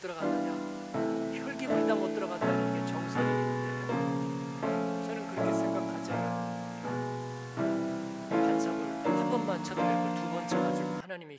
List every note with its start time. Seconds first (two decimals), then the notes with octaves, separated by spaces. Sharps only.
0.20 E3 G3 B3 D4 F4
0.94 C3 E3 A3
1.68 E3 A3 D4
2.41 B2 F#3 A3 C#4
3.15 B2 G#3 B3
3.89 C#3 F3 A#3
4.63 F3 A3 C#4
5.36 A#2 F#3 A3 C#4 E4
6.09 A#2 F3 A#3
6.83 B2 G#3 B3
7.57 C3 E3 G3
8.31 E3 A3 C#4 F4
9.04 D#3 F#3 A#3 D4
9.77 F3 A#3 D4 F4
10.51 D#3 F#3 B3 D4 F4